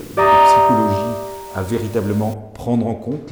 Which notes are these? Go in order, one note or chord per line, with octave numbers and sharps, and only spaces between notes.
G4 D5 E5 A#5 D#6